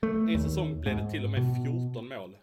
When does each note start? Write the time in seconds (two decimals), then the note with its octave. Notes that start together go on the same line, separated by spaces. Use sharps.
0.03 A3
0.35 D#2
0.86 G#2
1.37 B2